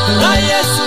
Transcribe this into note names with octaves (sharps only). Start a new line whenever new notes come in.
G#3